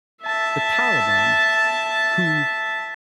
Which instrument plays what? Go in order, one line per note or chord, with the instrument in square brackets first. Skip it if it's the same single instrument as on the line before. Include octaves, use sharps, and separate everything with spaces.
[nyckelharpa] E5 A5